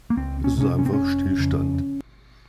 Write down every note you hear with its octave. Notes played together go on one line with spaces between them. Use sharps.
A#3
C#2 C4
C#4
C3 C#4
C#4
C4
F1 C#4
F2 C#3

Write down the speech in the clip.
Das ist einfach Stillstand.